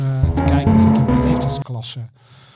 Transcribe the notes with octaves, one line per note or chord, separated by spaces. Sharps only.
E2
C#4
C#3
F#2 A3
C#3
C#2 B3
C#3